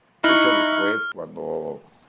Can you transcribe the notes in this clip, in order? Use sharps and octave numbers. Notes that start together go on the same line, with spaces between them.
D#4 E4 C#6 F6 F#6